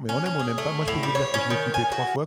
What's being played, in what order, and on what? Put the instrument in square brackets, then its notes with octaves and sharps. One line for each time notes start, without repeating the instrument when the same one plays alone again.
[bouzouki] C#4
C#4
G#4
A3
A2
G3
C#5
C#4
D#3
G#5
F#4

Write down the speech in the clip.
Mais on aime ou on n'aime pas. Moi, je peux vous dire que je l'ai écouté trois fois.